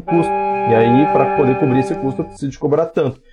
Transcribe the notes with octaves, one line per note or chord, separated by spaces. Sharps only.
G3 G#5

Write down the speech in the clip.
custo. E aí, para poder cobrir esse custo, eu preciso cobrar tanto.